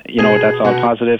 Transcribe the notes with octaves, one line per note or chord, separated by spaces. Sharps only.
B2 G#4
B2 F#4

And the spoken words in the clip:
you know that's all positive.